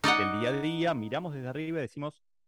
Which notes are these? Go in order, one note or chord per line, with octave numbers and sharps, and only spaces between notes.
D#4 D5 D#5 F#5